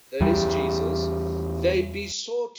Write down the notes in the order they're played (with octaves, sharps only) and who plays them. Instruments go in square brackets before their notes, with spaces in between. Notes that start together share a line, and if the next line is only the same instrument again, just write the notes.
[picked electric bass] E2 G3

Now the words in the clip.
that is Jesus, they besought